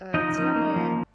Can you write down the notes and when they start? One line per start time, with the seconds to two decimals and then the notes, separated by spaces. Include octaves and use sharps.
0.14 F3 D#4 D#5
0.35 C#4
0.56 A#3
0.76 F3